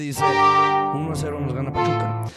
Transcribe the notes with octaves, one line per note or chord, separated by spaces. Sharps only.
G2 D3 G4 A#4
F2 D3
A2 E3 F4 A4